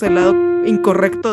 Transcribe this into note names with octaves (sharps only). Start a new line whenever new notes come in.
F4
F4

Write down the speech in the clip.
del lado incorrecto